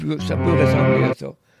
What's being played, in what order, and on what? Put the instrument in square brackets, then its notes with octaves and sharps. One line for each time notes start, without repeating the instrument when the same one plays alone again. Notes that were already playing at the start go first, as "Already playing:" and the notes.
[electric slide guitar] F#2
[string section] C3
[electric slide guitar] G#3
F3